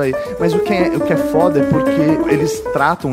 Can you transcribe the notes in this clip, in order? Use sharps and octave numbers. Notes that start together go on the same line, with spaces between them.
D5
B4
A4
G#4
F4
E4
D4
C#4
D4
C#4
D4
C#4
C4
C#4
D4
D#4
E4
G#4
A4
B4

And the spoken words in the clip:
aí. Mas o que, é, o que é foda é porque eles tratam